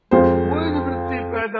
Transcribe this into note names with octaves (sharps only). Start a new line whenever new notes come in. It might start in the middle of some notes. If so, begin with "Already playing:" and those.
F2 F3 G#3 F4 C5